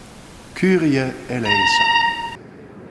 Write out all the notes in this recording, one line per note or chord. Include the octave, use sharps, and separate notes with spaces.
A#5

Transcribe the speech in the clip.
Kyrie eleison.